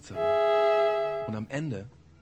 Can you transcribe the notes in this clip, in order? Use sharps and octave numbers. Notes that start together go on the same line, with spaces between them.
G#4 E5